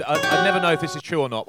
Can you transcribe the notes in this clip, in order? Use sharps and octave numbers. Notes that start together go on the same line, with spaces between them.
C#5
G4
F#4